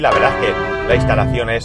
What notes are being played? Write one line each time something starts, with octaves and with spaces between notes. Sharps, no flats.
G2 F#3 E4 G4 C#5
D1 C3 A3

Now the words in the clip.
la verdad es que la instalación es